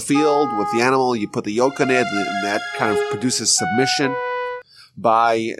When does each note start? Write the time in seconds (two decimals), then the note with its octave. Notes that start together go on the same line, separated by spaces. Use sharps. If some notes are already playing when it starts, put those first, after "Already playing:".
0.14 G#4
1.58 F5
2.17 G#6
2.64 G#4
3.59 F#5
4.04 B4